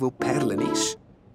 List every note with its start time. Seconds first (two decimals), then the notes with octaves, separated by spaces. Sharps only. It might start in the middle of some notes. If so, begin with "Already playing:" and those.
0.20 D2 F4
0.58 E4 A4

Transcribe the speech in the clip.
wo Perlen ist?